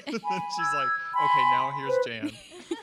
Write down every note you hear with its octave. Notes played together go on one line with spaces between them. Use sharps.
G#5 B5
E6 G#6
G5 G#5 B5 C6
B4 C5